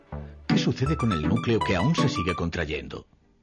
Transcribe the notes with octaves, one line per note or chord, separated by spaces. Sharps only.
D2
C#3 E3 B3 D4
D2 E6
D6
E6
C#3 E3 B3 D4
D6
D2 B5
B5
C#3 E3 B3 D4 C#6
D6
D6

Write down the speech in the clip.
¿Qué sucede con el núcleo que aún se sigue contrayendo?